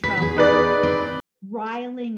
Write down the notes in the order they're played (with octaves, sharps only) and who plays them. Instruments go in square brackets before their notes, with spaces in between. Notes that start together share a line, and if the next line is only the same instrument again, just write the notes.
[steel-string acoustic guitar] B4 [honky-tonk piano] B6
[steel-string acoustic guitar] E2 G#4
[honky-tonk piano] D#4 B4 D5
[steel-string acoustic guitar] C4